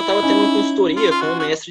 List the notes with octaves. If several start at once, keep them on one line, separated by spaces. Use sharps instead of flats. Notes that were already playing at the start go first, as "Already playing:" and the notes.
Already playing: E4
C#4 D#4
F4
F4
F#4
F#4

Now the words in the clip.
estava tendo uma consultoria com um mestre